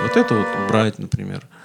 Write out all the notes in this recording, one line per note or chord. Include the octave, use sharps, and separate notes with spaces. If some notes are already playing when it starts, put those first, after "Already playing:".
Already playing: B4 D5
A#3
A#3
G4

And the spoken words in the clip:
Вот это вот убрать, например.